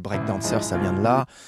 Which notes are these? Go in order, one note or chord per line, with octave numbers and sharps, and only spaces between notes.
A1 E4
G#2 F3 G#3
C2 F4
B2